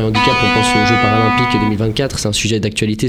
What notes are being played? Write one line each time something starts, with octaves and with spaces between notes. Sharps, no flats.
B3 B5